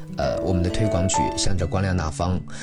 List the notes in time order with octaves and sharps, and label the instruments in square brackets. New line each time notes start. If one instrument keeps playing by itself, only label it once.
[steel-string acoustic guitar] E2
D3 A3
[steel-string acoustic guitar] E2 [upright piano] A5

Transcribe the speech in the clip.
呃，我们的推广曲《向着光亮那方》。